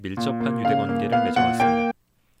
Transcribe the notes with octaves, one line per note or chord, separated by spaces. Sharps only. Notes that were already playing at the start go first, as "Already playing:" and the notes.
A#2
A#3
C#3 F5
A#3
B3 F5
A#2 F#5
A#3 G5